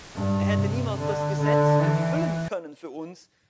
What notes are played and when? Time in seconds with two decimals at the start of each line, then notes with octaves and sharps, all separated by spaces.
0.15 G2
0.57 C3
0.98 D3
1.40 D3
1.81 E3